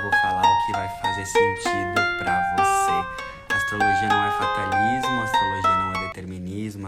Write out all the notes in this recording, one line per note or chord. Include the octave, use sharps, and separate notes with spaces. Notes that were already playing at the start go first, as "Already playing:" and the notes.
Already playing: C#5
G#5
A#5
F5
A#5
A#4
F4
F5
G5
G4
C5
C#5
C#5
G5
G#4
C5
G5
C5
A#5
E5
C#6